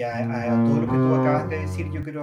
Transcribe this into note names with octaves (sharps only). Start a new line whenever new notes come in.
A#2
A#2
C3
F#2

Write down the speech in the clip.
a, todo lo que tú acabas de decir, yo quiero